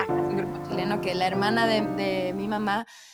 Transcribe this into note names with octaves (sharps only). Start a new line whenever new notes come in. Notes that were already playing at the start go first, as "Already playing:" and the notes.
Already playing: A4
G1 F2 D3 F3
F1 F2 D3 F3
C2 C3 F3 G4
F4
D4
D#4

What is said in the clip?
es un grupo chileno que la hermana de, mi mamá,